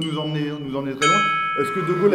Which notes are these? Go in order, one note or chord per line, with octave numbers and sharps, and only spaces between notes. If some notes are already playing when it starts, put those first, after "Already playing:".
F#7
E6 G#6 C#7 D#7 F#7 G7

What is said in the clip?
nous emmener, nous emmener très loin. Est-ce que De Gaulle